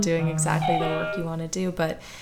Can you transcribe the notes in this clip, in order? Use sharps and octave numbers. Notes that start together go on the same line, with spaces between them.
D#3
F#5 G5
G4 D#5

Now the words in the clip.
doing exactly the work you want to do but